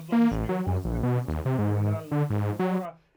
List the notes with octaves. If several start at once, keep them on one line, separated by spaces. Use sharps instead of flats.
A#3
A1
F#3
F#2
A#1
B2
D#2
C3
G#2
D3
G#2
F#3